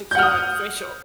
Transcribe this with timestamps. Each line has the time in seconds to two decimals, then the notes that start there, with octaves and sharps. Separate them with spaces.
0.11 G6
0.15 F#5
0.19 F6
0.23 D#6